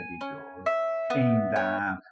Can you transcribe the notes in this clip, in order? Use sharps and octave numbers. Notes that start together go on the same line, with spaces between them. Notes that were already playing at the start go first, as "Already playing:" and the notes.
Already playing: G#5
C#4
E5
B3
C#5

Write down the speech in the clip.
de Deus em dar